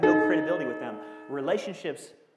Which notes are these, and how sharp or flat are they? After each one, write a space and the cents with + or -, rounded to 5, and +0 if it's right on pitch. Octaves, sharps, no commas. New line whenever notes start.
D#4 +5 A4 -45